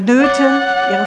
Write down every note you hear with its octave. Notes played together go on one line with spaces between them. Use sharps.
C#5 F#5 D6 A6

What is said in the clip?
Nöte, ihre